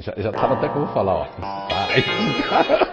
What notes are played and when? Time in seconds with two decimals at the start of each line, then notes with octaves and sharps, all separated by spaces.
0.33 B1 G2 A#2
1.42 G2
1.71 G#4
1.89 F4 C#5 D5
2.07 A1 F3 F5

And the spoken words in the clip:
Já, já sabe até como falar, ó. Insight.